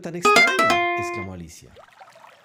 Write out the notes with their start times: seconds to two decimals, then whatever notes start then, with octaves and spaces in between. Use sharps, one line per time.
0.25 G#4
0.36 F5
0.47 C5
0.59 E5
0.70 F4